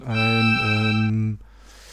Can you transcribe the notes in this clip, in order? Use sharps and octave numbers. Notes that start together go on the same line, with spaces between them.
G5 E6